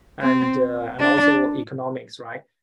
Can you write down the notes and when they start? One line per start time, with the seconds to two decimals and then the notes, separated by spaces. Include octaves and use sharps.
0.22 C4
0.99 D4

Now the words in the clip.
and uh, and also economics, right?